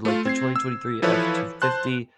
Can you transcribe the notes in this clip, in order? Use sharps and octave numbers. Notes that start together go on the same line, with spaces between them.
A3 F4
C4 G#6 C7
E6
E3 F3 E4 A4 B4 C#5
C5 A5 C6 F#6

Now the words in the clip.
like the 2023 F250